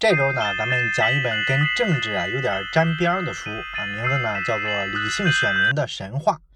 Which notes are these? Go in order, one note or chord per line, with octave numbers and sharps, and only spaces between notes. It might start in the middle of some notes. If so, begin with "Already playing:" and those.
D#6 G6 C7 D#7
A6 E7 G7
A6 E7 G7
G6 B6 F#7
F#6 C7 F#7
D#6 A6 C7 E7
F#6 A6 C7
A6 C7 F#7
E6 A6 E7 G7
D#6 G6 B6
D#6 F#6 C7
G6 D#7 F#7
E6 A6 D#7 F#7
E6 G6 C7 D#7
F#6 B6 E7
A6 C7 F#7
D#6 F#6 A6
G6 D#7 F#7
G6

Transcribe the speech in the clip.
这周呢，咱们讲一本跟政治啊有点沾边的书啊，名字呢叫做《理性选民的神话》。